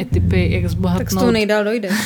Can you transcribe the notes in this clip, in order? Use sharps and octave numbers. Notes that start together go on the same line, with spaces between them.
A1 F2 F3 G#3